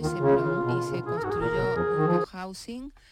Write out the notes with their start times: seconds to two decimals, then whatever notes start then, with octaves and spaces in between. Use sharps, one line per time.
0.01 D#2 D#3 F4
0.19 C#3
0.63 B2
0.72 C#3
0.88 C#3
0.94 B2
1.06 A#2 G#4
1.18 A#4
1.23 G#2 F#4
1.30 G#4
1.41 A#2 A#4
1.54 C#3
1.59 B2
1.76 F2 F3 G#4
1.94 D#3
2.05 F3